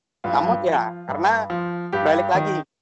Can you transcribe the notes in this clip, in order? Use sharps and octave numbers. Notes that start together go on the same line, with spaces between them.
G2 F4
F3
G2
F3
G2 G4
D#3